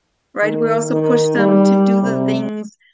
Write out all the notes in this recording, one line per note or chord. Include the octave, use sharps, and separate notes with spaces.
D#3
D#3
G3
C3